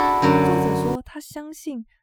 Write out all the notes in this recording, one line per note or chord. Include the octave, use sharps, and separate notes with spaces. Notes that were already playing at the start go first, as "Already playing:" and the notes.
Already playing: D4 E4 F#4 A4
F#2 D3 F#3